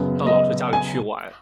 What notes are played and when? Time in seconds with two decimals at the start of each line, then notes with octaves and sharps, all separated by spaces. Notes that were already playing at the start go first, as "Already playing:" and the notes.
Already playing: F#2 C#3 B3
0.26 D#5
0.73 G#5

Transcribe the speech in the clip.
到嗯老师家里去玩。